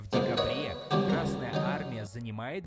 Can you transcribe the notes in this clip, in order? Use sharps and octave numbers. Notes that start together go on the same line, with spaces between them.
G#2 B2 F3 A#3 E4 B4
B4 C#5 D#5 E5 F#5
G2 B2 E3 F#3 F#4 G4
C#2 A#4
D#3 F#3 D#4